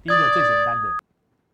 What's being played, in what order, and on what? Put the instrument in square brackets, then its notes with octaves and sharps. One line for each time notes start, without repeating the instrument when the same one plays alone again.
[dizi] D5 [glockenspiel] D#6 G#6